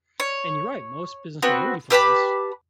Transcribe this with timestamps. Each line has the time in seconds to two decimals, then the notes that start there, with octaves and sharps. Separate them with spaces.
0.20 C#5
1.42 B3 C4 F#4
1.90 G4 B4 A5 B5